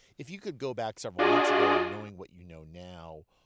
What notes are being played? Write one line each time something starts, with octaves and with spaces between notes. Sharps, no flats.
D4 F4 F#4 G#4 D5 D#5